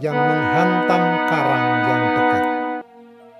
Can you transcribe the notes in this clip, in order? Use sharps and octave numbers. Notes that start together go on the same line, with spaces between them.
B3 D#4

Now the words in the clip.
yang menghantam karang yang dekat.